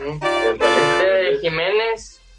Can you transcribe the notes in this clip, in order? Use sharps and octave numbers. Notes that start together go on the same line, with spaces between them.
D#4 F4 G4 D5
C#4 F4 A4 B4 D5